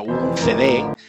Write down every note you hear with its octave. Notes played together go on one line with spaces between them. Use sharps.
F1 F2 E3 C5
A1 A2 F3 A3 A#4
D3 F3